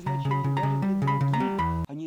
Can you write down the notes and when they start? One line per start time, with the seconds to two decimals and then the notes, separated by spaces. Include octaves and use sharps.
0.06 C#3 A#5
0.25 C#3
0.31 B5
0.44 C#3
0.57 A#5
0.63 C#3
0.82 G3
1.02 C#3
1.07 B5
1.21 C#3
1.33 A#5
1.40 G3
1.58 E2 B5